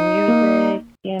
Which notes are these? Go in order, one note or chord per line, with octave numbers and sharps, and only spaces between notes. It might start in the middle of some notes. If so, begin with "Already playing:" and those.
Already playing: D#4
A#3